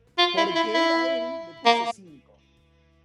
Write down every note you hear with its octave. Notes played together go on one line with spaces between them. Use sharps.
F4
E4
E4
E4
A#3